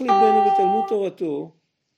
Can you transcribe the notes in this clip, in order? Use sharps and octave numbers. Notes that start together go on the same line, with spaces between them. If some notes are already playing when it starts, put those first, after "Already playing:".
G4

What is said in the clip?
ליבנו בתלמוד תורתו